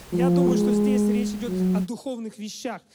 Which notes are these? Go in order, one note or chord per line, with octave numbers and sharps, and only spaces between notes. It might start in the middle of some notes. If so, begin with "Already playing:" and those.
F3
G#3
F#3